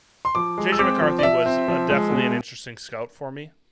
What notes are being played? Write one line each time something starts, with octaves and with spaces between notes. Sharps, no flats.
C6
F3 D6
G#3
E6
C4 D6
F3
D5
F3 E5
C4
F3
G#3
B2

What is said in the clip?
JJ McCarthy was a, definitely an interesting scout for me.